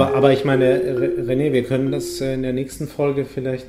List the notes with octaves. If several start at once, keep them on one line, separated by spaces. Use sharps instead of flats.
G#4
F#4
F4
F4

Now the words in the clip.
aber, aber ich meine, Re- René, wir können das äh, in der nächsten Folge vielleicht